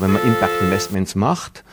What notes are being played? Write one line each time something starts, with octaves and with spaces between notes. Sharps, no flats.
F3 A4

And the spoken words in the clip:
wenn man Impact-Investments macht.